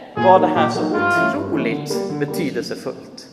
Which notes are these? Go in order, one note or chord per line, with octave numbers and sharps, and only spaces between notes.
A#2 G#4
F#3 A#3 D#4
A#2 G4
F#3 A#3 D#4
G2 F4
E3 A3 C#4
G2
E3 A3 C#4
D3
G3 A#3
D3
G3 A#3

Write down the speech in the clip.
var det här så otroligt betydelsefullt.